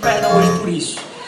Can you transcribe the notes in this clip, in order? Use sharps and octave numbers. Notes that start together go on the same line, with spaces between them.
C#3 D#5
F5
F2
D#5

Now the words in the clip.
perdão hoje por isso.